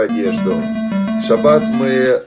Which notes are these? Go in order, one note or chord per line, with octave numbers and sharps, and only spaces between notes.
A#3
A3
G3
A3
A3
A3
G3
A3
A3
A3
A3
A3
A#3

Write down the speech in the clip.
одежду. В шаббат мы,